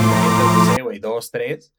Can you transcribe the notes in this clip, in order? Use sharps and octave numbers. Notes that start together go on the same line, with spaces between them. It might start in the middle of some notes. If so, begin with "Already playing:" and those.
Already playing: A2 F3 A3 C6 D6
A#5 C6